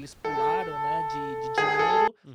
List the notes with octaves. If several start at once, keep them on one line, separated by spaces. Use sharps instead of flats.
A4
G#4
A4